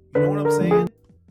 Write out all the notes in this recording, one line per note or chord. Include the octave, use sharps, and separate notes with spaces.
D3 B4
A#4
F3
G#4